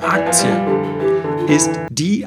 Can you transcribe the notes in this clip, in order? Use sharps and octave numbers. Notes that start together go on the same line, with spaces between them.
E3 E5
E3 D5
F3 B4
G3 G4
F3 F4
D3 G4
A4
E3 G4
D3
F4
E3 E4
E3